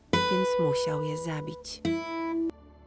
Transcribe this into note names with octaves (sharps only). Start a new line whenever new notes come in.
B4
E4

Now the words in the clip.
więc musiał je zabić.